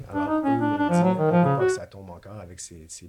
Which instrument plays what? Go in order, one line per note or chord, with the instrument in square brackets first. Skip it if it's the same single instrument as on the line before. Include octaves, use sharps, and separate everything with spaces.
[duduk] D4
D#4
C#4
D4
D4
F3
F#3
D#3
F3
C#3
F#4